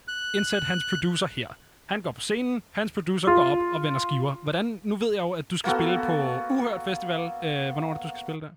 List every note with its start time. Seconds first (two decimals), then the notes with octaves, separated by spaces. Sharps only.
0.08 F#6
3.27 F4
5.64 A#3 B3 F#4 A4